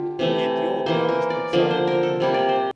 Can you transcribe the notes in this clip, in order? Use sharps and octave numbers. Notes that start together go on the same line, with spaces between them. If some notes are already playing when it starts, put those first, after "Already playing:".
Already playing: D3 F4 G4
C3 E3 A3
E3 A#3 C5
A#4
D5
D3 F3 A#3 D5
C5
A#4
A4
C3 G3 A#3
D5
C5